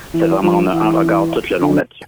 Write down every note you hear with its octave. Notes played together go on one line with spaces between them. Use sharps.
E3
F3
E3
D3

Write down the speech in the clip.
c'est vraiment on a un regard tout le long là-dessus.